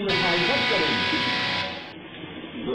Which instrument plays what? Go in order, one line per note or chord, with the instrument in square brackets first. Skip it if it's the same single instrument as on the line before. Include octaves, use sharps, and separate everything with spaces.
[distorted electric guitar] B3 C#4